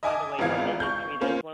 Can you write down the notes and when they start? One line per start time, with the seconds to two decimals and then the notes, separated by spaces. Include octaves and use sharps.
0.03 D#5 E5 G#5 A5 D6 D#6
0.39 G#1 C#2 E3 B3 F5 G#6
0.80 C#6 G6
1.21 A#3 C4 C#4 F4 C5